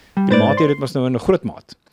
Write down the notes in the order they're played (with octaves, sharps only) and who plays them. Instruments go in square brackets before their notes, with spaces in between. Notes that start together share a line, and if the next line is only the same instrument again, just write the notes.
[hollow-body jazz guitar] G3
[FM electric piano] G#2 B4 A6 [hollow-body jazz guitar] C5 D5
[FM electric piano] C6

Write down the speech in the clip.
Primate het dit mos nou in 'n groot maat.